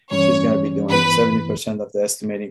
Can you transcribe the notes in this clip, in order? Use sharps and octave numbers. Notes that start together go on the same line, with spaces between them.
G2 E3 G3 C#4 C#5
G2 E3 B3 E4 B4